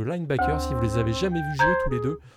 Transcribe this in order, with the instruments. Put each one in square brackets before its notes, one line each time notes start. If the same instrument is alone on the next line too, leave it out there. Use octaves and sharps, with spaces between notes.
[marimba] D2 [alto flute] C4
[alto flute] G5
[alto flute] C5 [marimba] A#5 G6 G#6
[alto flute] G#4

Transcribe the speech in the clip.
linebackers. Si vous les avez jamais vus jouer tous les deux,